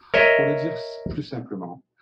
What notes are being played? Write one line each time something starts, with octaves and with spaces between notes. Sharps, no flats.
A#4 C#5 D#5 E5